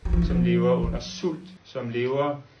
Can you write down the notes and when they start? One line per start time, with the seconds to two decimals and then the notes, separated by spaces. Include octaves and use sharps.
0.05 F#3
0.13 F3
0.22 E3
0.30 F3
0.83 F3
0.92 F#3